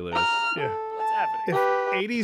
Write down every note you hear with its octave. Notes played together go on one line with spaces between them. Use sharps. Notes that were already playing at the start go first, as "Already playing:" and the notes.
A#5 F6
A4
A5
G4 B4